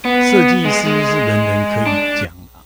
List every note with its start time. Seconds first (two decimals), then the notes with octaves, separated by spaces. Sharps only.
0.05 B3
0.65 G#3
0.86 G#3
1.87 D4